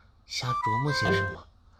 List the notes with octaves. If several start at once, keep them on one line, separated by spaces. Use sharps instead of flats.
D6
B5
C5
G2 D#3 E3